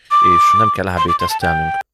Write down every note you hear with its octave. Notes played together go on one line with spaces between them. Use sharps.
D6
C6
D6
C6
A5
G5